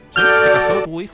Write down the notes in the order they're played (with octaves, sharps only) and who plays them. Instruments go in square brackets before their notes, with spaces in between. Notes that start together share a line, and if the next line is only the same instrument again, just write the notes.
[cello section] F#4 A4 D5 [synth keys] F6 G6